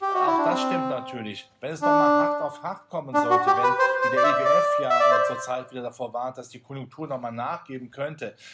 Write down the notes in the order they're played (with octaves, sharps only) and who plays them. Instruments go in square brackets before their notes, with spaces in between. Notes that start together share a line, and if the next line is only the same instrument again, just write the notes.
[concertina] G4
F#4
E4
D4
C4
D4
D4
F#4
G4
B4
C5
C5
D5
E5
D5
E5
D5
C5